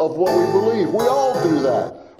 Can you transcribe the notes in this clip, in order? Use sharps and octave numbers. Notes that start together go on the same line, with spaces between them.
A1 E3 A3 G4 A5
G#4 B4 C#5 E5
A#2 C#3 E3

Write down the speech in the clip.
what we believe. We all do that.